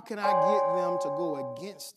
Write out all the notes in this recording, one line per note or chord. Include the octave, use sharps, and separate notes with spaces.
C#5 D5 G5 G#5 C6